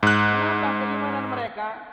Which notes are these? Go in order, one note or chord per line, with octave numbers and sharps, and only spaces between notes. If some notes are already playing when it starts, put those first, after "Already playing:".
G#2 F#6